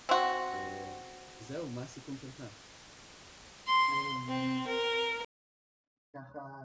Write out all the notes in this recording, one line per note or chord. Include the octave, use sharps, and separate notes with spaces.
C4 F#4
C6
C4
A#4